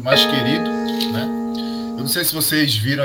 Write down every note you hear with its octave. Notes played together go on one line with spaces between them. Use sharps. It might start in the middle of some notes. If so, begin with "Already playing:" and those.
A#3 G#4 A4 D#5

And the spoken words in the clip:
mais querido, né? Eu não sei se vocês viram